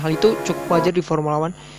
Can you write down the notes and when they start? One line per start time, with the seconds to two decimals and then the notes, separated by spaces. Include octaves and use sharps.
0.09 C#3 E3 G#3 C#4 F4
0.67 C3 F3 A#3 C#4 E4